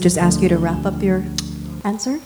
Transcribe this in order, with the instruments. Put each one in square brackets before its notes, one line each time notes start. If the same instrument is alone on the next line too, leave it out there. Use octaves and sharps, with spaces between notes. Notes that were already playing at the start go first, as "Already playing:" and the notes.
[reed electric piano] D2 D3 F3 A3 D4